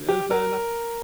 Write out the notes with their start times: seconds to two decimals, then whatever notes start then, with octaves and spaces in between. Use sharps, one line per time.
0.09 G4
0.31 A#4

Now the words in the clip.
veðurfræðinar,